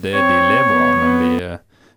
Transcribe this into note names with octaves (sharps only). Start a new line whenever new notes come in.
C4 C#5
B3
B3